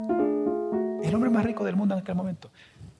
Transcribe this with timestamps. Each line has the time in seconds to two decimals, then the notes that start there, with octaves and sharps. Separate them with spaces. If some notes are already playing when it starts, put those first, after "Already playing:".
Already playing: A3
0.09 F4
0.19 D4 G#4
0.46 A3 F4
0.72 A3 F#4
0.99 G#4
1.26 A3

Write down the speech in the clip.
El hombre más rico del mundo en aquel momento.